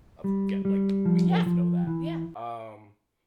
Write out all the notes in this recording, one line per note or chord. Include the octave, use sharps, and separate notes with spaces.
G3
G3
F3
F3
E3